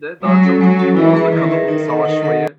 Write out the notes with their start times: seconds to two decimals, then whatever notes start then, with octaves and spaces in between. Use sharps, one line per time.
0.25 F#3 G#3
0.43 C#4 F#4 A4
0.61 F#3 G#3
0.79 C#4 F#4 A4
0.97 E3 E4
1.15 G#4 B4 E5
1.33 D#3 E4
1.51 G#4 B4 E5
1.68 D#3 D#4
1.87 A4 D#5 F#5
2.05 D#4
2.23 A4 D#5 F#5